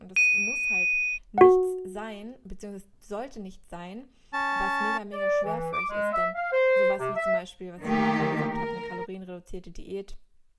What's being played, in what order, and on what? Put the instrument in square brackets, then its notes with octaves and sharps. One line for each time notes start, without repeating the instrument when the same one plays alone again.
[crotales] D#7
[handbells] F#4 F#5
[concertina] C#4 A5
[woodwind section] D5
E3
D6
G#3
E5
F5
C5
C3
E5
[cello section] D#3 A3 A#3 G4
A#4